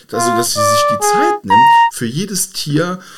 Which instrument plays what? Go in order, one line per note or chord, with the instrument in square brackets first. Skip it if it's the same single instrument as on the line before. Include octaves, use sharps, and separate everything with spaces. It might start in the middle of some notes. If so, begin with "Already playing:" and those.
[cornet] F4
D5
G#4
A#5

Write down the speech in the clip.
Also, dass sie sich die Zeit nimmt für jedes Tier